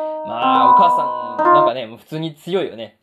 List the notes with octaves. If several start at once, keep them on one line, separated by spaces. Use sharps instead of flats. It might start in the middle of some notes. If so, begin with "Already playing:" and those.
Already playing: D#4
C4
B3
D#4
F4